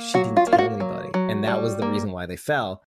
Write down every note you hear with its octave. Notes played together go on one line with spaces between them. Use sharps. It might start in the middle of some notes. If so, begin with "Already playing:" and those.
Already playing: A#3
F#3 F#4
F4
A#3
F4
F#4
F#3
F#3
G3
A#3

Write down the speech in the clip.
She didn't tell anybody. And that was the reason why they fell.